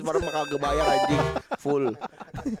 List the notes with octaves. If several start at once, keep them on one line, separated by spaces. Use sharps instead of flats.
C5
A1 D6
D5 G5 B5
D2 C3 D#3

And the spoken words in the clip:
Padahal bakal kebayar anjing full.